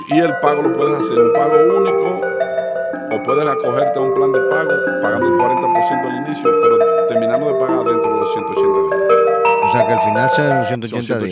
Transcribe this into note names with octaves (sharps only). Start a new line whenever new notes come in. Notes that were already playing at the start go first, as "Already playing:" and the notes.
Already playing: C6
F5
C5
A4
E4
A4
E4
A#4
F5
A#4
G4
G5
G5
C5
E5
E5
C5
D4
G5
A4
A4
D5
F5
G4
G4
C5
C5
C5
D4
C5
F4
A5
A5
F5
D4
D4
D4
A#4
A#4
E5
E5
E5
E5
G4
E4
A#4
A5
A4
A5
G4
G4
D5
A#4
F5
A#5
A5
E5
A5
C5
C5
F5